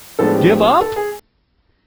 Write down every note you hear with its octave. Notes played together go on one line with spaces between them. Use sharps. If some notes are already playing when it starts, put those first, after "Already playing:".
A2 F3 G#3 B3 D4 A4
G4
A4
G#4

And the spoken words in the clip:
Give up?